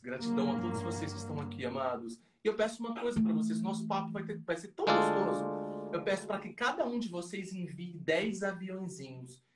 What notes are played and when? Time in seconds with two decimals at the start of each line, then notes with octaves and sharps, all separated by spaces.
0.19 G2 F#3 A#3
3.16 E3 A3
4.87 D2 G#3 D4 F4 A4 D5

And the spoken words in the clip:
Gratidão a todos vocês que estão aqui, amados. E eu peço uma coisa para vocês: nosso papo vai, ter, vai ser tão gostoso. Eu peço para que cada um de vocês envie 10 aviãozinhos.